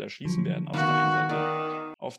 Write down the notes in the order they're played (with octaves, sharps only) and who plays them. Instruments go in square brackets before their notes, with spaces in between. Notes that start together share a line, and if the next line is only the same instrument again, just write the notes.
[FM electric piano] D3 F3 F#3
[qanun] D#3 B3 [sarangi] F#4 [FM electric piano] F5
[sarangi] D#3 [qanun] D5